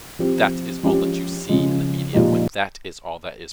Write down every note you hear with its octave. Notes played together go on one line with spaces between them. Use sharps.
F3 C4 G4
F3 G#3 C#4 G4
C#3 F3 G#3
A#2 F3 G#3 D#4 G4